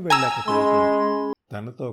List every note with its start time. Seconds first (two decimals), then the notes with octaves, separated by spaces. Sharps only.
0.10 G#5 A#5 E6
0.48 G#3 C#4 G#4 B5 C6